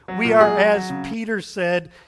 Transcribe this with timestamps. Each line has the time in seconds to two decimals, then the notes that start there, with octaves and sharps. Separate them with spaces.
0.08 F#3
0.25 A#2
0.41 F#3 G#4
0.58 F#3
0.74 F#3
0.89 C#3